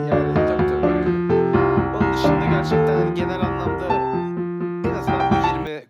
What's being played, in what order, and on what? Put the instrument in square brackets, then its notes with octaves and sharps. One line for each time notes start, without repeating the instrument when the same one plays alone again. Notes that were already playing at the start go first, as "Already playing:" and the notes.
Already playing: [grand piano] D3
D2 D4
D2 D#4
D2
F3 D4
F3
C3 A4
C2 F4
C2
C2
D#2 D4
D#2 F4
D#2 A4
F3
C2
C2
C2 A#4
C3 A5
F3
F3
F3
C2
C2 G5
G5
C2 G5
A5